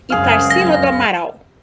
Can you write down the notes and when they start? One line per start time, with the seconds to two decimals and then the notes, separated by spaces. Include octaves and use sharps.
0.10 C#2 F#2 C4 G#4 F5
0.50 A#6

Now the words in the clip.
e Tarsila do Amaral.